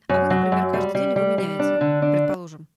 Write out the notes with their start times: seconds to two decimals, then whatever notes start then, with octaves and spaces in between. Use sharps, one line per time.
0.09 F#2
0.30 F#3
0.52 F#2
0.74 G3
0.95 G3
1.16 G3
1.38 G3
1.59 D4
1.81 D3
2.02 D4